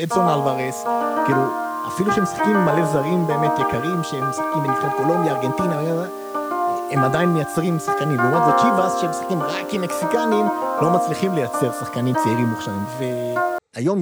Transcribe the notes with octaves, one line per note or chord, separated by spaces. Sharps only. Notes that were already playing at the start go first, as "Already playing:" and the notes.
A#3
G#3
A#3
D4
D#4
F4
G4
D#4
D4
G#3
A#3
D#4
G4
G4
D#4
D#4
G4
G4
G4
G#4
G4
D#4
D4
D4
F4
G4
G4
F4
A#3
C4
D4
D4
D#4
D#4
F4
D#4
C4
A#3
D4
D#4
F4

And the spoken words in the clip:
אדסון אלוורס, כאילו, אפילו שהם משחקים מלא זרים באמת יקרים, שהם משחקים בנבחרת קולומביה, ארגנטינה, הם עדיין מייצרים שחקנים, לעומת זאת צ'יבאס שהם משחקים רק עם מקסיקנים, לא מצליחים לייצר שחקנים צעירים מוכשרים. והיום